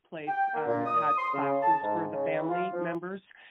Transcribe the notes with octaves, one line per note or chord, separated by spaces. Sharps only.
G5
A#3
A#2
D#6
C6
C#3
A5
G#2
C#3
E3
F4
F3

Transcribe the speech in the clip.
place um, had classes for the family members.